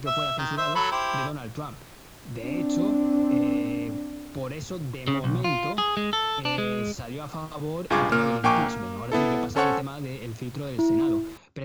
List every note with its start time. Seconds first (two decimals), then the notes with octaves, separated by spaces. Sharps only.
0.07 E5
0.39 D#3
0.58 C5 E5
0.75 F#3 A4 B5
0.92 E4 G4 C5
2.45 C4 D4
5.08 C#3
5.24 B1
5.44 F4
5.78 G#4
5.97 G#3
6.13 A4
6.45 D4
6.58 G#3
7.90 C#2 G2 F4 G#4 C#6 D6
8.12 A#2 A#3 F6
8.44 A#1 A#3 G5 G#5 C#6 D6
8.66 A#3
9.12 B3 E4 A4
9.56 C#4 A4 C5 C#5 F#5 C#6
10.79 E4